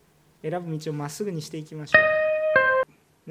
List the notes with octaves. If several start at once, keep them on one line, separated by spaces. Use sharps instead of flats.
D#5
C5